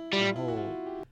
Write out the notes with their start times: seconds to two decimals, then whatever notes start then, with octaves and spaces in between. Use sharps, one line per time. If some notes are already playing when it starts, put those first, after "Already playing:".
Already playing: E4
0.13 G3 F4
0.36 E4
0.48 F#4
0.57 F4
0.86 G4